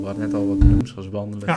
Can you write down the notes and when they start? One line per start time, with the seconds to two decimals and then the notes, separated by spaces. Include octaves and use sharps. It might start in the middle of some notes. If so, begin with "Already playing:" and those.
Already playing: D4
0.61 A#2